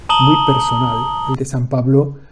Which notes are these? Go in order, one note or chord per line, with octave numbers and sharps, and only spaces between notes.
A5 A#5 D#6 F#7 G7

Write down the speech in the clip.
muy personal el de San Pablo